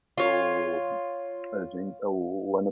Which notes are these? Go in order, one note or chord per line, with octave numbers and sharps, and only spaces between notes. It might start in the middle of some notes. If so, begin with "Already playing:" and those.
F4 C#5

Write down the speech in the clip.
eu, gente, o, o, ano